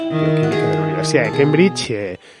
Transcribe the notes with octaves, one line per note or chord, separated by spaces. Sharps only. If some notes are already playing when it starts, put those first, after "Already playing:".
Already playing: E4
D#3
F#4
D#3 G#4
A4
B2 G#4